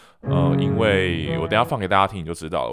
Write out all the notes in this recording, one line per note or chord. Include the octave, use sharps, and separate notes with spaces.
F#2 C#3
E3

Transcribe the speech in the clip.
呃，因为我等下放给大家听，你就知道了。